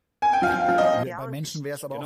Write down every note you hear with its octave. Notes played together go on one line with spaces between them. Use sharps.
G#5
G5
F3 F5
F5
F3
D#5